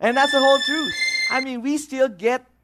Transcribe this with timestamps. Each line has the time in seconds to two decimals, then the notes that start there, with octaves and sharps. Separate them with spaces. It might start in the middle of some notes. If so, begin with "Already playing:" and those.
0.16 A6
0.95 C7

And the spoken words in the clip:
And that's the whole truth. I mean, we still get